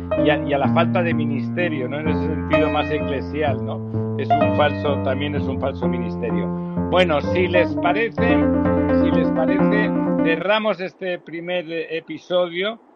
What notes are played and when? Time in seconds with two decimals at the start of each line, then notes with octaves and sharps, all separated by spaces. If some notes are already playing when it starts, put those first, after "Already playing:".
Already playing: F2
0.11 D#5
0.17 D#3 D5
0.64 A#2
1.11 A#2
1.59 D#3
2.06 F2
2.53 D3 D#5
3.00 F2
3.47 A2
3.94 A2
4.30 F5
4.41 G2 D#5
4.88 G2
5.36 F2
5.83 F3
6.30 F3
6.77 F2
7.24 G2 C5
7.55 D#4
7.71 D3
7.77 D#4
7.86 D4
8.18 F2 C4
8.29 D4
8.41 C4
8.54 D4
8.65 F2 C4
8.77 D4
8.89 C4
9.01 D4
9.12 F3 C4
9.24 D4
9.36 C4
9.48 D4
9.59 F3 C4
9.72 D4
9.83 C4
9.95 D4
10.06 F3 C4
10.19 D4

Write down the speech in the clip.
y a, y a, la falta de ministerio no en ese sentido más eclesial no es un falso también es un falso ministerio. Bueno si les parece si les parece cerramos este primer episodio.